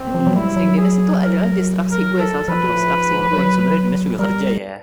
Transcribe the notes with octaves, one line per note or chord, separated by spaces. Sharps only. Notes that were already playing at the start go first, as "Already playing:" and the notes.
Already playing: C4
F3
F#3
G3 E4
F#3
G#4
A#4
A#4
A4
F3 B4
F#3
G3 A#4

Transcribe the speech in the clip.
Mm-mm. Sering dinas itu adalah distraksi gue, salah satu Oh, distraksi walaupun gue. sebenarnya dinas juga kerja ya.